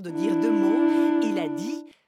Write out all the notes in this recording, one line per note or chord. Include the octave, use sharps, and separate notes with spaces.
D4 E4